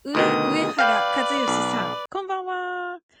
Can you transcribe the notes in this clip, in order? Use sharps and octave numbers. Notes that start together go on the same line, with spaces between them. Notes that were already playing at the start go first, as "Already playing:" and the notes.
D2 B2 D#3 D#6
B4 D5 F5 G5
B1